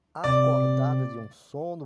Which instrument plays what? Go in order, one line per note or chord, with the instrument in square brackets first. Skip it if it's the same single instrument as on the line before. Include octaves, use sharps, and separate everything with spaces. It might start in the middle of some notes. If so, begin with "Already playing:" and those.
[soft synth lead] C3 [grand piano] D5